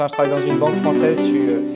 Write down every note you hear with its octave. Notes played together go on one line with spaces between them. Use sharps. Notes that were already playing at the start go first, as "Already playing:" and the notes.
A4
G4
F#4
B2 E4
F#4
G3
D4
B2
C4
G3 D4
G3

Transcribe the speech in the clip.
Hein. Je travaille dans une banque française, je suis euh,